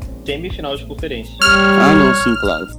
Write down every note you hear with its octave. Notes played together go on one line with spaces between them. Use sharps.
G3 C#5 F6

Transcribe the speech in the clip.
semifinal de conferência. Ah, não, sim, claro.